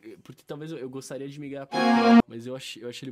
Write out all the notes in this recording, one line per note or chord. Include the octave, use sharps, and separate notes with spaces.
A#3 C4 F#4 G#5